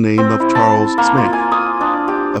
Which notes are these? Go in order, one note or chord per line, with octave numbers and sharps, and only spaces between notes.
C4
E4
A5
A#3
F4
G#5
D#6
D4
G4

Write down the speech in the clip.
name of Charles Smith, a